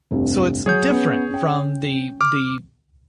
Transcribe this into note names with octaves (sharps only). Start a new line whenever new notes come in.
F1 C2 G2
F#3 G#4 C#5 G6
B3 C#4
C#4 G5
D6 F6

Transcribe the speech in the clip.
so it's different from the the